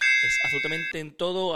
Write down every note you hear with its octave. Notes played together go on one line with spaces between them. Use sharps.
G6 G#6 C7 C#7 E7